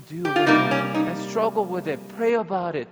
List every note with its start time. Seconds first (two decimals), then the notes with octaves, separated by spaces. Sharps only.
0.25 G4
0.36 F4
0.46 C3 G3 A#3 D#4
0.71 C#4
0.94 D#4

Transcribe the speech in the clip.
do with it and struggle with it. Pray about it.